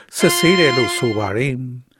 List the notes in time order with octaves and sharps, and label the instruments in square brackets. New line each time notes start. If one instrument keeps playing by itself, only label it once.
[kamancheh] F4 C6